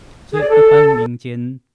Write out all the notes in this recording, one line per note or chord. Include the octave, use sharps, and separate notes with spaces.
G#4
D5
A4